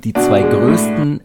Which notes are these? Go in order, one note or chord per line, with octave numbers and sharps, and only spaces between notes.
B2 D4 F#4
G#3
A2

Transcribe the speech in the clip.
die zwei größten